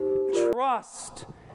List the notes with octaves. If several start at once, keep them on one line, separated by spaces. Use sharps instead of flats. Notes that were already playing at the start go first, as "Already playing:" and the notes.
Already playing: D#4 G4 C5
F4 A#4 D5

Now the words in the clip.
trust,